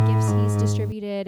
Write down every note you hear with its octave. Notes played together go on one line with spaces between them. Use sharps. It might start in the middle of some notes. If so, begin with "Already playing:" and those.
Already playing: A2
G#2